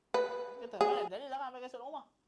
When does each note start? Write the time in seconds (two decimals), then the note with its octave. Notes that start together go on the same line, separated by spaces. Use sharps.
0.14 B4
0.81 G#4